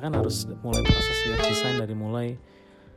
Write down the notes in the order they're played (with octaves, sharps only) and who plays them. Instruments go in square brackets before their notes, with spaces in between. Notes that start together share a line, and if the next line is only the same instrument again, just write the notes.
[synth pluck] F#2 A2
A#1 D6
[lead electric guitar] A4
[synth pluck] A3 E5 [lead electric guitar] G#4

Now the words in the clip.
kan harus mulai proses UX design dari mulai